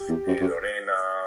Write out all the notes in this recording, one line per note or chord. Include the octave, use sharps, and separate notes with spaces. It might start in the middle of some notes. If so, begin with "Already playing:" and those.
Already playing: G4
E2
F#2
F#2
A4